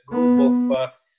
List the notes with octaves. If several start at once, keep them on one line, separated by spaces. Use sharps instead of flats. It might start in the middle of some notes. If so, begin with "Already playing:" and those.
B3